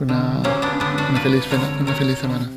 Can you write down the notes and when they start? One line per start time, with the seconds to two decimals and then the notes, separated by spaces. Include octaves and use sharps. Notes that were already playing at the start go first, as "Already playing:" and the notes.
0.09 D3
0.44 F#3 A#3 C#4
0.62 B3 D4
0.80 D3 B3 D4
0.98 D4 F#4
1.15 A#3 B4 D5
1.51 D3 A#4 C#5
1.86 F#3 A#4 C#5
2.23 D3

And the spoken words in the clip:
una, una, feliz, una feliz semana